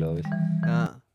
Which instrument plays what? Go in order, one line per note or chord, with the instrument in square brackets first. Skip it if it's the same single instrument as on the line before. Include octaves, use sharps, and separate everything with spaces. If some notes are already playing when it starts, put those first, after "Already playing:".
Already playing: [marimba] D#3
G3
E3
E3